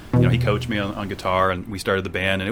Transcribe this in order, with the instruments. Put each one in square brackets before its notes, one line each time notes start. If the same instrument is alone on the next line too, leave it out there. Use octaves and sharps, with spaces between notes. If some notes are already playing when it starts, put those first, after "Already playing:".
[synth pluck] E2 B2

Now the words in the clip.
you know, he coached me on, on guitar and we started the band and it